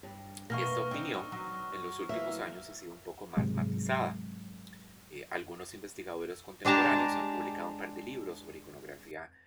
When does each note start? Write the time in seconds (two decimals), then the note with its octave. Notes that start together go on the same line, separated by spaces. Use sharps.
0.03 G2
0.50 B2 E3 A#3 F5 C#6 F6 A#6
0.91 C4 D4 D#4
1.32 F#3
2.09 E3 A#3 E5
3.37 G#2 C3 F#3 G#3
6.65 G#3 D4 G4 A5 A#5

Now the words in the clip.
Esta opinión en los últimos años ha sido un poco más matizada. Eh, algunos investigadores contemporáneos se han publicado un par de libros sobre iconografía